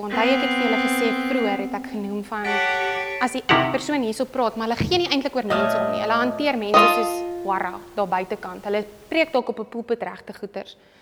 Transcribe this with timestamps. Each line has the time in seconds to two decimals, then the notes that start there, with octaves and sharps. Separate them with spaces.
0.10 B3 C4
2.44 G4 A4 C#5 F#5 A6 B6 D7
3.49 C3 D#3 E4 F#4 G4 F#5
5.50 A#2 A3 C#5 D#5 D#6 F6
6.74 F4 A4 D#5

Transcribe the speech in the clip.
Onthou ek het vir julle gesê vroeër het ek genoem van as die persoon hierso praat, maar hulle gee nie eintlik oor mense om nie. Hulle hanteer mense soos warra daar buitekant. Hulle preek dalk op 'n pulpit regte goeters.